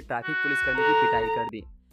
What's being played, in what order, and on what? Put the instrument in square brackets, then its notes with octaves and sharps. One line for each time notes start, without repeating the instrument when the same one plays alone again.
[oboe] F#4
[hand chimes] A4 [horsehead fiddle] A#5